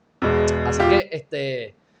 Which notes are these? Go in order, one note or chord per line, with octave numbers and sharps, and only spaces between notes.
E2 B2 G#3
F4 G4